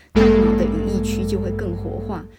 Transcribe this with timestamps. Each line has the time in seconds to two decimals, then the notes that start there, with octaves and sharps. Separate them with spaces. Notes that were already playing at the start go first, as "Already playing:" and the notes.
0.15 A1 G2 G#3 A#3 A4